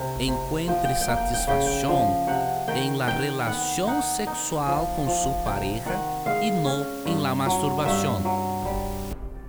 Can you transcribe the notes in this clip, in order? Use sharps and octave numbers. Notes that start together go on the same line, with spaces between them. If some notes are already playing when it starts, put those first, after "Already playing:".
Already playing: C3
C3
F3 G5
G5
G5
A#3
G5
G5
C#3 G5
G5
F3
C3 F#5
D#3 G5
D#3 G5
B3 F#5
D#4 F#5
D#4
F3
F3
C3 G5
D#3 F#5
G#3 F5
C#4
G2
F#3
G2 E5
F#3
G3